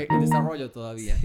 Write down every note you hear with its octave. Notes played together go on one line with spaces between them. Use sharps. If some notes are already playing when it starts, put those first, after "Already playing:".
D#3 A#3 A#5
A#5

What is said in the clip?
En desarrollo todavía, Sí.